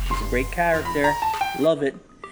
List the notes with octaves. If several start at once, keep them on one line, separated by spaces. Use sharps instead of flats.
C6
B5
A#5
A5
G5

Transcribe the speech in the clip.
She's a great character. Love it.